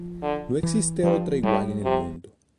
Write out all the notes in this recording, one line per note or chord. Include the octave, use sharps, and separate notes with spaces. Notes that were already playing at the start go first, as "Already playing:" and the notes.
Already playing: F3
D3
E3
G2 F3
A2 G3
C3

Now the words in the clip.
No existe otra igual en el mundo,